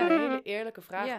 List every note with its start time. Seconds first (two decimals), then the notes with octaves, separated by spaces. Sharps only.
0.01 F4
0.10 E4
0.18 D4
0.28 C4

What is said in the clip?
En een hele eerlijke vraag Ja.